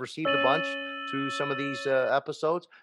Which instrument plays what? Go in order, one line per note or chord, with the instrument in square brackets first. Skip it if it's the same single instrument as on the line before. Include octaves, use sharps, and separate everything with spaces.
[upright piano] C#4 [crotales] E6 A6 D#7 F#7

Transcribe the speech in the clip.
received a bunch through some of these uh, episodes.